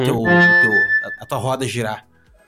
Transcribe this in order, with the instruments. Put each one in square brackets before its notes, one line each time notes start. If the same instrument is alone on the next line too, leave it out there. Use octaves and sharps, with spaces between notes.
[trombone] F3 [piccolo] A6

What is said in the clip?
o teu, o teu, a, a, tua roda girar?